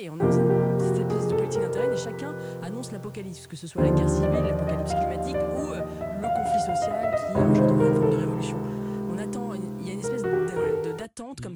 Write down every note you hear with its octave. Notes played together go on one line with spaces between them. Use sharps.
F2 C3 F3 A#3 G4
G4
F#4
G#4
A4
A#4
B4
D#2 D3 F3 C5
D5
D#5
D5
D#5
F5
D5
D#5
D#5
E5
F5
F#5
F5
F5
D#5
E5
E5
D#5
C#2 C3 D#3 C#5
C5
A#4
A4
A#4
F#4
G4
A#4
A4